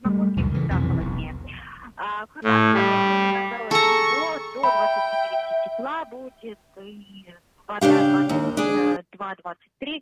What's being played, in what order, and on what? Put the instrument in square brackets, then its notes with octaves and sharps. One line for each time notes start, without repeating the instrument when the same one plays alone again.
[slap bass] G3 A3
C#2 F#2 A#2
C#3 E3
B1 F2 C3 E3
E1 B1
[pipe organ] A2
G3
[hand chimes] G#4 G#5 E6 [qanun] A4 A#5 [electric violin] C#6
[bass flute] E5 [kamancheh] G5 [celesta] B5
[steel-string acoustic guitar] C#3 D4 G4 F5
D#2
D4 G#4